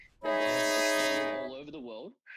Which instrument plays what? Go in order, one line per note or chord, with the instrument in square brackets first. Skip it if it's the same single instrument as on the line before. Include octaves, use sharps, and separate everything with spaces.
[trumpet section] D#4 G#4 [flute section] C#5 E5 B5